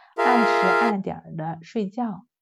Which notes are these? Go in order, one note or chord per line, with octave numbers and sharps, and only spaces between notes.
F4 G#4 A#4 E5 F5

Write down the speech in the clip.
按时按点儿的睡觉，